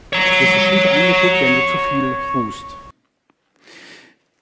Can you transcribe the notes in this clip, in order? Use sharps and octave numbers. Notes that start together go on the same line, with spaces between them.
C#5 A#5